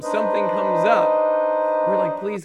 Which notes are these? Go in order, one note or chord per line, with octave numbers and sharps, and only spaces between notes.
D4 D#4 B4 C5 D#5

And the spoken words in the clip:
something comes up, we're like, please,